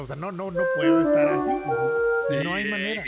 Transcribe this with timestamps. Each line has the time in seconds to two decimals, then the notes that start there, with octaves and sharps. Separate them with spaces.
0.55 C5
0.81 E4
1.03 D4
1.29 F#4
1.47 G5
1.70 A#4
2.23 C#5